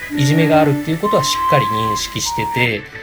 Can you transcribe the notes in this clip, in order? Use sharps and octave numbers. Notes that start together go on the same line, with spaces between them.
D4
C6
A#5